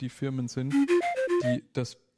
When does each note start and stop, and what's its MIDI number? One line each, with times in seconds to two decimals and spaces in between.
0.71 0.83 61
0.88 0.99 65
1.02 1.15 77
1.16 1.26 72
1.29 1.42 65
1.43 1.51 75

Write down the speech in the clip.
die Firmen sind, die das